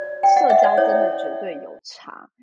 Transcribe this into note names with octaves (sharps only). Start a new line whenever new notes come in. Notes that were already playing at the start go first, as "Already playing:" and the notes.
Already playing: F#4 C#5 D5
G5
F#5
E5
D5
C#4 E4 A4 C#5